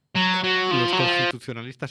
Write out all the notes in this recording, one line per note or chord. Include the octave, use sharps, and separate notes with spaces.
F#3
F#3
F3
F#3
F3